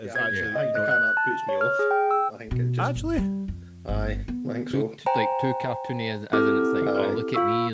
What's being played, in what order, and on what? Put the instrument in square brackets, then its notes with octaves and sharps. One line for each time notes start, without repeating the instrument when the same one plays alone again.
[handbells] G#6
D#5
F#6
F#6
A5
C#5
F6
G#4
G5
E6
[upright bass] B2
G1
G3
F2
G1
B3
[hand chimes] C5 G5 G#5 A#5
C4 E4 G4 A4 D6 F6
F4 F5 C#6 E6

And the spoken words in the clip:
is Yeah, I- actually I think you the know, can art puts me off. I think it just. actually aye, I think Too, so. too- like too cartoony, as, as in it's like, Aye. oh, look at me,